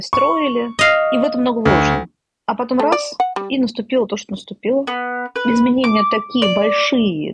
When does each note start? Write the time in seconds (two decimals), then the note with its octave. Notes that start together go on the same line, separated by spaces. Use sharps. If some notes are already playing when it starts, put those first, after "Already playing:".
0.13 C#6
0.79 D#5 F5
1.65 D2
2.79 A3
2.92 D5
3.20 F#5
3.36 G3
4.87 B3
5.36 B4
5.84 D6
6.42 D5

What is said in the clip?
строили, и в это много вложено. А потом раз, и наступило то, что наступило изменения такие большие,